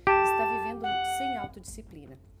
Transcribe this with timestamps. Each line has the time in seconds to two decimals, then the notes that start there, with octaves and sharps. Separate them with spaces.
0.07 G4 A5
0.83 F#5